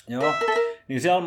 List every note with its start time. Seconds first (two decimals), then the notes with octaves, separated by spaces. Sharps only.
0.20 A#4 E5
0.41 A#4
0.48 A4
0.56 A#4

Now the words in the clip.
Joo, niin siellä